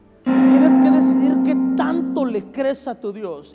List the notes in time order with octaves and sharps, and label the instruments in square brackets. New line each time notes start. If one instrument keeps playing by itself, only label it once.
[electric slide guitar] F#3 G3 A#3 C4